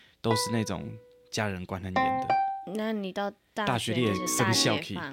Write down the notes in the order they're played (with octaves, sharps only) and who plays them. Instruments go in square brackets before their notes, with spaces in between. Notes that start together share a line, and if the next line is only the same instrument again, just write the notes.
[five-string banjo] B4
C4
G5
[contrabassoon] B1 [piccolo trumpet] C#6
[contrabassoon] D#2 [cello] C#4 F#4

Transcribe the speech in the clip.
都是那种家人管很严的，那你到大学你也生效期，